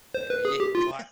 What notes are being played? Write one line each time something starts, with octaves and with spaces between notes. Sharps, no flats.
C5
B4
G#4
G4
F4